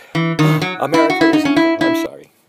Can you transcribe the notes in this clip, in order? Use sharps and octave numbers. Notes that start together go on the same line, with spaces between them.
E3
D#3
F#3
E4
F#4
E4
D#4
C#4
E4
E4